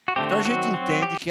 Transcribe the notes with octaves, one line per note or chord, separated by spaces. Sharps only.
F#4
D3 A3 C4 G4
F#4
D#3 F#3 C4 F#4
F#3 C4
G4